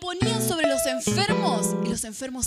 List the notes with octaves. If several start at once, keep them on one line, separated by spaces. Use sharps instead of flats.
B2 A3
E5
A#2 G#3
F3 G3 G#3 B4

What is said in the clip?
ponían sobre los enfermos y los enfermos